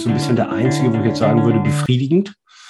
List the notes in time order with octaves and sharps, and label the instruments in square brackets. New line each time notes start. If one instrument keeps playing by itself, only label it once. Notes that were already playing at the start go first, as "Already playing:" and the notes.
Already playing: [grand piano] E4
[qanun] D3
C#4
C#4
[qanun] C#4 [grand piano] E4
[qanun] D3
C#4
D3
[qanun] C#4 [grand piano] D4
[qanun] D3
C#4
D3
D3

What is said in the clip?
so ein bisschen der einzige, wo ich jetzt sagen würde, befriedigend.